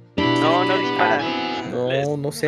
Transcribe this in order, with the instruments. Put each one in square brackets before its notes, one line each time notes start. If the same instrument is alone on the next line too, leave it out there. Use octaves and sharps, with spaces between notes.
[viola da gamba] B2 E4 [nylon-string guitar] D4 [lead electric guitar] G4 [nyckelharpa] B5
[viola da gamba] B3
[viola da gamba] B3 C4 [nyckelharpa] E4 [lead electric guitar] F#4 G#5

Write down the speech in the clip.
Pues No, no disparan. No, no sé.